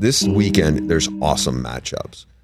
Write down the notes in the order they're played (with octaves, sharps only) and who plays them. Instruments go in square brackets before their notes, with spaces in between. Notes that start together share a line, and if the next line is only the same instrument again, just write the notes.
[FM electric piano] G3 D#4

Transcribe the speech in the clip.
this weekend, there's awesome matchups.